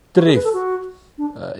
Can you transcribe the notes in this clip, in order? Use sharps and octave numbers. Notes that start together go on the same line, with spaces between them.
F#4
G#4
B4
A4
F#4
D4